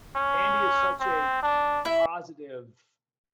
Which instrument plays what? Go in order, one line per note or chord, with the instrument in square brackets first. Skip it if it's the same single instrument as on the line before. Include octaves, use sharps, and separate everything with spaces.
[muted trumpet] C#4
C4
D4
[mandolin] E4 E5